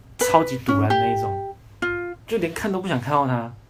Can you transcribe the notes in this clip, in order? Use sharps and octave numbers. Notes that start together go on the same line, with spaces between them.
B4
C#4
G4
F4